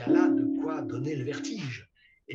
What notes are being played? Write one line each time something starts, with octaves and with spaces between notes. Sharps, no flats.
C#4 D#4 F4